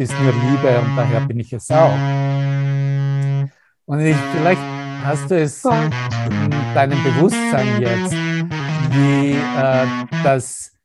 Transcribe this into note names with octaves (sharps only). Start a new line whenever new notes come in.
C#3
C#3
C#3
D#3
B2
A#2
G#2
A#2
E3
A#3
G#3
F#3
E3
D#3
C#3
D#3
C#3
B2
B2
E3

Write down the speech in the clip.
ist nur Liebe und daher bin ich es auch. Und ich, vielleicht hast du es in deinem Bewusstsein jetzt, wie äh, das